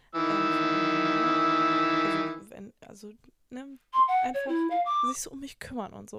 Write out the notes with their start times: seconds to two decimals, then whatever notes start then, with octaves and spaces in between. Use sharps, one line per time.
0.15 D#3 E3 E6
3.93 C6
4.08 F#5
4.34 C#5
4.48 E4
4.70 F5
4.85 D6